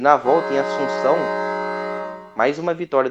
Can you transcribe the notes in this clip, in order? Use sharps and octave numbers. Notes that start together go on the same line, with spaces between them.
F#3 G#3 D#4 G#4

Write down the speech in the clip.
na volta em Assunção, mais uma vitória